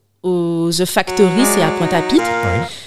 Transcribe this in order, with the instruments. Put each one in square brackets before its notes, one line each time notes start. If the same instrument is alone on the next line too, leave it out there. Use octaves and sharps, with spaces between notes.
[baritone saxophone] F#3
[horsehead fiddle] G#3 D5
D#4
[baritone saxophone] A#2 [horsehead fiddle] A#4 F5